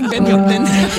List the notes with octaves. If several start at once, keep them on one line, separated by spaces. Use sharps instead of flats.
G3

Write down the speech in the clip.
Ik ben... Ja. ben